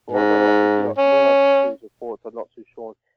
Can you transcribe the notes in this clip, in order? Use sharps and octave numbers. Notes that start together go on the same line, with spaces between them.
G#2
C#4